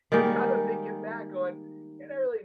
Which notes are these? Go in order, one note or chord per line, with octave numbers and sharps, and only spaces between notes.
D#3 G3 G#3 A#3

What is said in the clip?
it was kind of thinking back, going, you're really